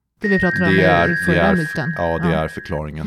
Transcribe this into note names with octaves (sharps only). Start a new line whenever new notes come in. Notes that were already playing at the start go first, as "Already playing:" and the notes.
A#6
G6
G#6
A#6
G#6
G#6
G6
G#6